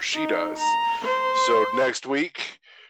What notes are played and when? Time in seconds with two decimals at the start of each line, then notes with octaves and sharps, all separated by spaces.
0.14 D#4
0.58 A#5
1.05 C5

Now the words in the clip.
she does. So next week